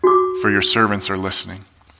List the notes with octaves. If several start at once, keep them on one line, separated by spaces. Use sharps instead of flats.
F#4 D6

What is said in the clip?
for your servants are listening.